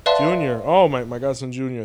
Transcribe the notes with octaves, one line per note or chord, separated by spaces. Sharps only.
B4 D5 E5 F5 A5 C6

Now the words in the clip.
Junior. Oh, my, my godson Junior.